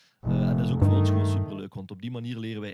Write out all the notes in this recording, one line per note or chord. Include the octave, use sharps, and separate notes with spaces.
F1
G2 D#3 A3